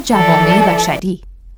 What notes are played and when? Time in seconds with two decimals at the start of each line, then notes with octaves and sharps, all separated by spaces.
0.13 E3 F3 A4 D5